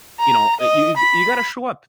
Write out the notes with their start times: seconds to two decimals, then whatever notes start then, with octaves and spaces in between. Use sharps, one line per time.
0.20 A#5
0.60 D#5
0.97 B5